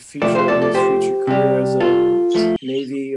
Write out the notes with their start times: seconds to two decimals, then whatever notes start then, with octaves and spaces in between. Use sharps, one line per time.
0.22 C3 F3 A3 A4 D5
0.35 C5 F5
0.48 A4 D5
0.62 A4 D5
0.75 G4 C5
1.27 C3 G3
1.80 F4 A4
2.35 F3 A3